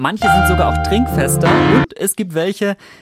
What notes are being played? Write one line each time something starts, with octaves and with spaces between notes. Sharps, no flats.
D#2 F5 G5 F6
D3 F3
F2 G#2 D3 F3 F4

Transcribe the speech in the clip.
Manche sind sogar auch trinkfester und es gibt welche,